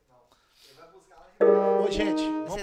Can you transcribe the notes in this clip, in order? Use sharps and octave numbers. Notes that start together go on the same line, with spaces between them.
G3 G#4 A#4 D#5
D#4